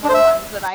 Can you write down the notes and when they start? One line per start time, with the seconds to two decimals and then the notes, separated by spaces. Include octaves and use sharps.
0.04 D4
0.09 C5
0.14 E5